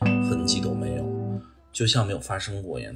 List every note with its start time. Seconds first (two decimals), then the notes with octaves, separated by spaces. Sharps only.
0.02 A2 G3 B3 E7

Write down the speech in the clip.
痕迹都没有，就像没有发生过一样。